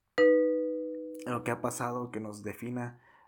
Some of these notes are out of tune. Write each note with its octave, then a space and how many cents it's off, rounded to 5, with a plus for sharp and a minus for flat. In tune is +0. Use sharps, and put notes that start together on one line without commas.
D#4 +0 B4 +0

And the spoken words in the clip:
lo que ha pasado que nos defina,